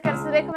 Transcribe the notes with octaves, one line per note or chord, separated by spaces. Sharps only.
C#2